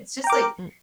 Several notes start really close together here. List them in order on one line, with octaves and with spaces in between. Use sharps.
A#5 G5 D6 A#4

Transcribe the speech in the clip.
It's just like Mm.